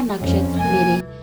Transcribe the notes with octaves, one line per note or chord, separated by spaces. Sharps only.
F2 C#4
A#3 G#5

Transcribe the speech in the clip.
नक्षत्र मेरे